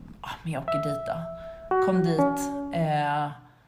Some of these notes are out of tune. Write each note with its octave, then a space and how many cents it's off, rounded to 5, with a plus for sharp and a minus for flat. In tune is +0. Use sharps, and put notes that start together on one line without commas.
E5 -5
F#4 +20
C#4 +35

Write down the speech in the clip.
ah, men jag åker dit då. Kom dit. Eh,